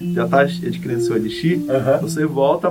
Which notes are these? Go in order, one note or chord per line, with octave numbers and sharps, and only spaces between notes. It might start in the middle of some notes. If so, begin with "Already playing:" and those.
F3
F4
D4
E3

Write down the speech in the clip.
já tá adquirindo seu elixir, Aham. você volta